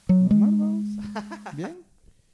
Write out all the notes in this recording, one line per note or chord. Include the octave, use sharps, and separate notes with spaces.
F#3
G#3